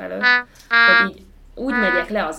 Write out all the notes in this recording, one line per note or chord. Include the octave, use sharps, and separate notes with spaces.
B3
A#3
B3